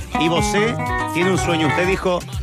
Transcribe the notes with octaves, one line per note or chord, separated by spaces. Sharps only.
B3
G#3
D#3 G#4
B3
F#4
D#4
C3 F#4
F#4
D#3
F#3
A4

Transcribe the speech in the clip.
y Bosé tiene un sueño. Usted dijo,